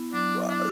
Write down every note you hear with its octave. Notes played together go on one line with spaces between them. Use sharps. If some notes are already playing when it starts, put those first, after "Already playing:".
Already playing: B3 E4
F#3 D4
D4 E4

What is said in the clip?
uh,